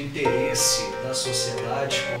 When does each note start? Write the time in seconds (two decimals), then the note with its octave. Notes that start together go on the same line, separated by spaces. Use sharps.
0.25 C4 A#4 A#5
0.59 G4 C5
0.92 C4
1.25 G4 C5
1.58 C3
1.91 G3 C#4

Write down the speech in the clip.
interesse da sociedade como